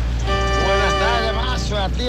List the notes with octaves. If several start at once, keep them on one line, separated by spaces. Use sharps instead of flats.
G4 D5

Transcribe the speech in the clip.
Buenas tardes, Mazo, a ti,